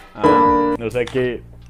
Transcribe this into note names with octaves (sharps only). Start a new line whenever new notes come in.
D3 A#3 D4 B5